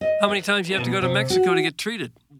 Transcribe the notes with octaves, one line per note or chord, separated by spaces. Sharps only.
D#5
B4
B2
C3
F#4